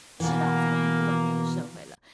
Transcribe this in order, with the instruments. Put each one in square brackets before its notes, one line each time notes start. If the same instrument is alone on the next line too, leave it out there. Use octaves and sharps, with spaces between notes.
[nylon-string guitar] B2 E3 [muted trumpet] A#3